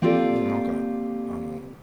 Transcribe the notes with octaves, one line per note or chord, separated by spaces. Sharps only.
A#3 C4 F4 G4 A4 D5